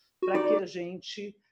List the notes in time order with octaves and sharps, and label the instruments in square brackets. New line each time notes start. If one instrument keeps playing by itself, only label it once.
[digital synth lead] F#4
[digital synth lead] D#4 [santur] D5